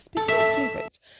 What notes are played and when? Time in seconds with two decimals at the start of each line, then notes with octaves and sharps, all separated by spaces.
0.17 A4
0.28 E5
0.40 E5